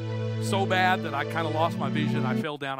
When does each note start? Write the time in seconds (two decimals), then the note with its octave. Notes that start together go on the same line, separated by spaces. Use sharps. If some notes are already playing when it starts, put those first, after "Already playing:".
Already playing: A2 A3 B4
0.60 A2 A3 D5
1.10 B4
1.59 B2 F#3 A3 A4
2.09 A4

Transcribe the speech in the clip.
So bad that I kind of lost my vision. I fell down.